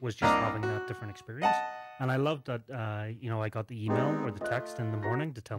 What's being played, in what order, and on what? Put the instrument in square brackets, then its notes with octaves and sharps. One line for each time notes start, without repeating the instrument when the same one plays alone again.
[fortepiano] C2 A#3 D4 D#5 A#5 D6
F#4
D#5 F#5 A5
[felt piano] G#3 G4 D5 [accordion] B3 C4 D#4
[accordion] A3 F4 [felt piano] D#5 F#6
[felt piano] F#4 A#5 A#6